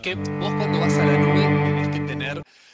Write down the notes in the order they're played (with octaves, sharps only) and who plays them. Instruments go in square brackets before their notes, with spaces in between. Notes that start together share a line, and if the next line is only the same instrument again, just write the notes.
[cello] G2 D3